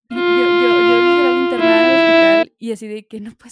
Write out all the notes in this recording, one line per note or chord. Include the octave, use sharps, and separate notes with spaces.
F4
E4